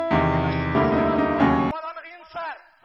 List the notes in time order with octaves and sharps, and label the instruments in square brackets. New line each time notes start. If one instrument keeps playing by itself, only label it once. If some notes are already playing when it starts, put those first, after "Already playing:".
Already playing: [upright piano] E4
E2 C3 D#3
D2 D3 G3 A#3 E4
D#4
E4
D#4
D#2 C#3 F#3 C#4